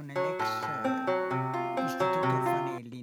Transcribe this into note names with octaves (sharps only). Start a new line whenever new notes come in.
F#3
A2
A2
C4
F#3
C3
F4
C4
F#3
C3
F4